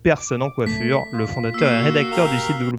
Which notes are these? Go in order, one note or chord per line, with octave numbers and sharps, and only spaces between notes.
D6
A3 B6
F4
A#3 F#4 E6 C7
G4 A#4 F5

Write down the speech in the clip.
personne en coiffure, le fondateur et rédacteur du site de Blue